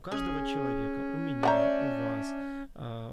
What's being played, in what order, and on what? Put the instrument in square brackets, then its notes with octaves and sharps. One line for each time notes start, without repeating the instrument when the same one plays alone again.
[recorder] C#4 [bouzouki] G#4
[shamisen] A3 F#5 A#5 [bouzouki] D4 C#5 [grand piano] D5 E5 G6